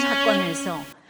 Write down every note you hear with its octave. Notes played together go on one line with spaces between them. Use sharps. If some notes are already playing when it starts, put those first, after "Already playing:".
Already playing: C#4